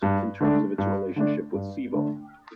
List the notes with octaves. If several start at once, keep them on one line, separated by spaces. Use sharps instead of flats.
G2
D3 A3 D4
G2
D3 A3 D4
G2
D3 A3 D4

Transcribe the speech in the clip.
in terms of its relationship with SIBO?